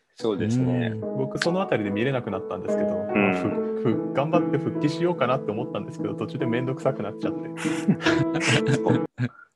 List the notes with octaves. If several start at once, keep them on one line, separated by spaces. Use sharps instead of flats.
B3
A4
G#3
F#4
B3
A4
G#3
F#4
A3
E3
E3
E4
A3
E3
E3
E4
A3
E3
E3
E4
A3
E3